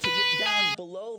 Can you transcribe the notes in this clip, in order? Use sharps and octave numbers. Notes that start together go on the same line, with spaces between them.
B4
G#4